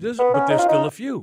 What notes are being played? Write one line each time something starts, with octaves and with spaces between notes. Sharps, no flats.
B3
C#4
D#4
F4
D#4